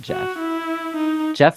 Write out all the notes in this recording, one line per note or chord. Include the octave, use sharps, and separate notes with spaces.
F#4
E4
D#4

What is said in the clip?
Jeff. Jeff